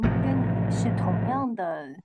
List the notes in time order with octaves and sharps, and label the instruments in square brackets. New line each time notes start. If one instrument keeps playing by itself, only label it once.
[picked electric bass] A1 A2 C3 F3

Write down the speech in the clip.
跟你是同样的